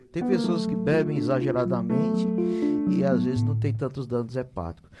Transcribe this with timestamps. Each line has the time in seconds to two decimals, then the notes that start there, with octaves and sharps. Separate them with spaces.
0.21 B3
0.32 A#3
0.44 F#3 A3
0.68 F#3
0.92 F4
1.16 D4
1.41 F4
1.65 F#3
1.90 A3 B3
2.14 F#3
2.38 F4
2.63 D4
2.87 F#3
3.11 B3
3.36 A2